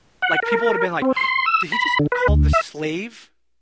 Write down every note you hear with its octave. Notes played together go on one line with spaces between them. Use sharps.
F#5
A#4
C4
C6
E6
B5
D3
B4
D2
E5